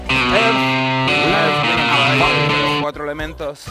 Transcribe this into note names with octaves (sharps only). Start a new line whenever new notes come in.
C3
B2
C3
D3
A#2
A#2
B2
C3
D3
D3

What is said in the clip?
Earth, Wind, Earth, Wind and, and Fire, Fire. Los cuatro elementos.